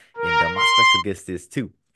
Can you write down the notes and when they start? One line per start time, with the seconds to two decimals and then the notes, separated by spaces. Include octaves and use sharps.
0.17 A#4
0.56 C6